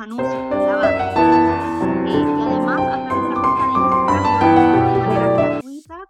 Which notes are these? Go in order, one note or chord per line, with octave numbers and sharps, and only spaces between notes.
C3 C5
G3 D4 D5
F#2 E5
F#5
E3 B3 E4 A5
A5
E2
C3 F#3
D3
F#3 C4
C3 G5
G3 B3 E4 C6
D6
C3 C6
C6
F#3 C4 D6
C6
G2 B5
A5
E3 B3 E4 G5
F#5
B2 G4
G4
F#3 A3 E4
D5
D3 E5